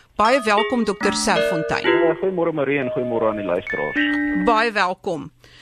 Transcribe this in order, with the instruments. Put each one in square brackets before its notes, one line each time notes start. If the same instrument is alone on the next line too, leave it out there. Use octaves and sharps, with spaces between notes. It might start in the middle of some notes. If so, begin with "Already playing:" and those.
[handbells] E5 D#6
G#4 D#6
A3 D4 D6
A#4 D5 E5 F#6
E4 F4 G4 B4
[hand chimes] D#5
A6 C#7
D4 G6 A#6 B6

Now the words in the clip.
Baie welkom Dr. Serfontein. Uh, goeiemôre Marie en goeiemôre aan die luisteraars. Baie welkom.